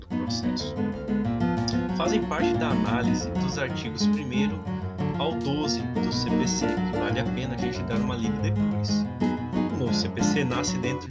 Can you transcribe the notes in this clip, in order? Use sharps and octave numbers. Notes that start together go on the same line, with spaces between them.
F#3 B3 D#4
A#2
F#3 B3 D#4
D2
D3 G#3 B3
D2
D3 G#3 B3
A#2
F3 B3
A#2
F3 B3
F#3
A#3 D4 F4
F#3
A#3 D4 F4
A#2
F#3 B3 D#4
A#2
F#3 B3 D#4
F2
D#3 F#3
F2
D#3 F#3
D3
G#3 D4
D3
G#3 D4
F#2
D3 F#3
F#2
D3 F#3
F3
A#3 F4
F3
A#3 F4
B2
F#3 A#3 D#4 A#4
B2
F#3 A#3 D#4 A#4
F#3
D4 F4 A#4 D5
F#3
D4 F4 A#4 D5
A#2
F#3 D4 F#4
A#2
F#3 D4 F#4
F#2
D3 G#3
F#2
D3 G#3
G#2
D#3 G#3
G#2
D#3 G#3
B2
F#3 B3 D#4 G#4
B2
F#3 B3 D#4 G#4
F#2
D3 F3 G#3 D4
F#2
D3 F3 G#3 D4
F#3
D4 F#4 B4
F#3
D4 F#4 B4